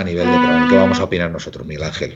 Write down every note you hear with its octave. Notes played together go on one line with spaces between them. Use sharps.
B3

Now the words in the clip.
a nivel de... Pero bueno, ¿qué vamos a opinar nosotros, Miguel Ángel?